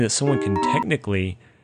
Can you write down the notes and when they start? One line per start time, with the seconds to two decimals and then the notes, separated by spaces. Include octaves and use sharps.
0.27 D#4 G4
0.56 A#5
0.62 B3 B5